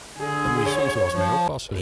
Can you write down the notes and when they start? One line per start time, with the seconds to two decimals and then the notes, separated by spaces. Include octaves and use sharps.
0.17 D3 G#4
0.65 C#5
1.11 F3